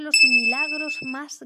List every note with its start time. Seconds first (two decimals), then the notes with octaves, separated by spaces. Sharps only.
0.14 E7